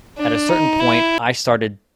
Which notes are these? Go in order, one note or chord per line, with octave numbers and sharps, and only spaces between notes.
D4
D#4
E4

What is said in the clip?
at a certain point, I started